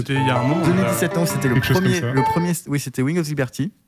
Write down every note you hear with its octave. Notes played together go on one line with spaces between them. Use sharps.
A4
E5
E4
C#3
D5
G3
C#3
A6
G6
A4